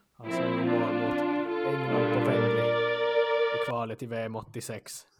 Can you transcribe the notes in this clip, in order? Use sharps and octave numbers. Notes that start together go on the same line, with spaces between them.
A#2 F3 C4 E4
D4 F4
F4 A4
A#2 G3 D4
A#4 D5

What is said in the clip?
Han som gjorde mål mot England på Wembley i kvalet i VM 86.